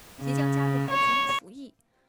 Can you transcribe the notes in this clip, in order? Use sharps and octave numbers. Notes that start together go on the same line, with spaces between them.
C#3
C#5